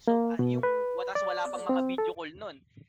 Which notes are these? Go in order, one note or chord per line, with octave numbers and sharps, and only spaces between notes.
A#3
B2
B4
D5
C4
A4